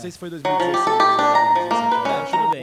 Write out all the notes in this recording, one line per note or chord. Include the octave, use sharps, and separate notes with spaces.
F#3
F3
G4
A4
G4
D4
A#5
F3
A#3
B4
C#4
A#5